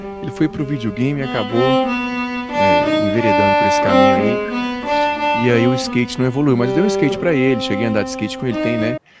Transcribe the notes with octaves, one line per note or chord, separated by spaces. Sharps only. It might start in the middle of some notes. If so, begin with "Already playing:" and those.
Already playing: G3
G#3
B3
C4
B3
D4
D#4
D4
C4
G#3
B3
D4
D4
C4
B3
G3
C4
D#4